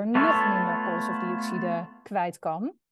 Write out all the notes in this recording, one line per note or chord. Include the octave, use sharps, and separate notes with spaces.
A3 B3 F4 A4 C#5